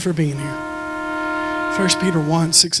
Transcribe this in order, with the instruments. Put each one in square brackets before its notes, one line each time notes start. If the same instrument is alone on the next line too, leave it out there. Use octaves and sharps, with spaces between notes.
[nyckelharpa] D#4 F4